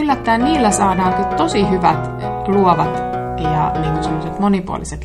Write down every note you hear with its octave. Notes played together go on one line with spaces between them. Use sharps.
A#2 D5
D5
F#3 B3 D#5
D5
A#2 D#5
D5
F#3 B3
B4
B2 A#4
G#4
G#3 B3
F#4
B2 F4
G#3 B3 F#4
B2 D5
B4
F#3 B3
F#4
B2
F#3 B3
D#3 D#4
G#4
F#4
F#3 B3 F4